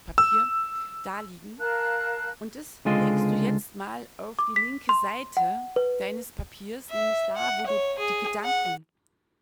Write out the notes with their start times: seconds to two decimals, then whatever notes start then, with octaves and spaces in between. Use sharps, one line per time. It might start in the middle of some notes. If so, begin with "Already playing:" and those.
0.18 E6
1.59 A#4 F5 A5 F#6
2.85 C#2 D3 G#3 C4 F4 D#5
4.39 D6
4.56 B6
4.89 C6
5.37 F#5
5.76 B4
6.91 E5
7.36 F#5
7.67 C#5
7.99 G#4
8.44 F#5